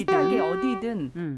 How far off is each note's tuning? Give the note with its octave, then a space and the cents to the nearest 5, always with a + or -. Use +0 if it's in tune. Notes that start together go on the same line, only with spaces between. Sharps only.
G4 -40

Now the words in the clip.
비슷하게 어디든 음.